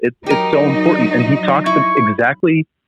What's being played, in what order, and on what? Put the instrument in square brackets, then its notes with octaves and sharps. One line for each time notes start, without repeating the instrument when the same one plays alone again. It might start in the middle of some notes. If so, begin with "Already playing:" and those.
[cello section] F#3 D#4 D#5 [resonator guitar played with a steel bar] G4 A#4
[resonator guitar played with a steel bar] E4 [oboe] C#6